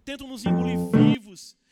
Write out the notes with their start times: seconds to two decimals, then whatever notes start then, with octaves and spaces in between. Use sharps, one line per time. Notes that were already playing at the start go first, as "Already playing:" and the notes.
0.46 F2
0.94 B2 D3 D#3 A3